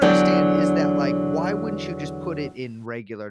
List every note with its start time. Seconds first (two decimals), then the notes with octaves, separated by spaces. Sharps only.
0.02 E2 D3 F#3 D4 D5 G5